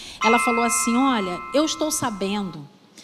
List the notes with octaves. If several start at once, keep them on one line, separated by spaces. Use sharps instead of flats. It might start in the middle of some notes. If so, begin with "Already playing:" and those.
C6 D6 E6 C7 D#7 E7